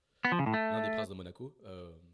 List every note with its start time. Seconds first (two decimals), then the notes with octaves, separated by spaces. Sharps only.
0.25 B3
0.32 F3
0.39 C#3
0.46 A2
0.54 A3